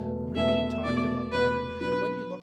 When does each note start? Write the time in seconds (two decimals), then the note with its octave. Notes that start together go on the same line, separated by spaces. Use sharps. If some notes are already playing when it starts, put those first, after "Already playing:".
Already playing: E1 E2 B2 A3
0.35 E1 E2 B2 A3 E5
0.84 E1 E2 B2 A3 D5
1.32 E1 E2 B2 A3 B4
1.80 B2 F#3 D4 B4